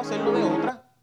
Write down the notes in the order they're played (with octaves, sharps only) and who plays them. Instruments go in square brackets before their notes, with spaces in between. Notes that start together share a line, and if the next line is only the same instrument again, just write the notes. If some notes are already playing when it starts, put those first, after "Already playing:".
Already playing: [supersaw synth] D#3 G#3 C#4
[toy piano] G#4
E4
D#4
E4